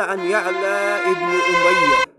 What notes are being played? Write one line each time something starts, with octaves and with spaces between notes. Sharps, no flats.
F4
F4
C5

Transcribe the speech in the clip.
عن يعلى ابن أمية